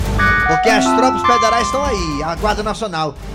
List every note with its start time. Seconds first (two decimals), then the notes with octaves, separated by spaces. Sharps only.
0.19 D6 D#6 F#6 G#6 A#6 C#7
0.46 F#5
0.65 C4 E5
0.85 F4 A5 E6
1.24 C6 D6 A6 C7